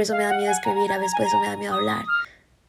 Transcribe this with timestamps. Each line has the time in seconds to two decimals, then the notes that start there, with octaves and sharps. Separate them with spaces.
0.12 F5
0.29 F#5
0.47 G#5
0.65 A#5
0.77 A#5
0.89 G#6
1.01 A#5
1.13 G#5
1.24 A#5
1.71 D#6
2.08 F6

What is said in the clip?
eso me da miedo escribir, a veces por eso me da miedo hablar.